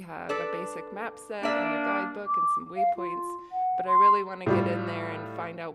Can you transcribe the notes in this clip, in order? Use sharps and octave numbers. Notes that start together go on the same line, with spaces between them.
D4 A4 B4
A#3 D4 D5 E5
D6
F5
F4
F#5
C6
A2 G3 F4